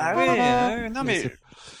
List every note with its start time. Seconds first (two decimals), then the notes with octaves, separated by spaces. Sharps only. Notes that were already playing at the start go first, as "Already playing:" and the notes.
0.16 F4
0.26 F4
0.37 B3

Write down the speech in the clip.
Ah oui, euh, non Mais